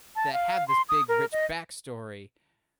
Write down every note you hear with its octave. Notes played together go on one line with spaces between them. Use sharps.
A5
F5
C6
D#6
A#4
D#5